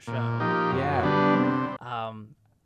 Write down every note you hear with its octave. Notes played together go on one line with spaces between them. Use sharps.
A#2
F3 A#3 D#4 G4
F#2
D3 G3 B3 D4
C3